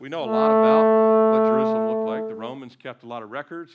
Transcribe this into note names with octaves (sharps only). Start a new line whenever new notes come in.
A3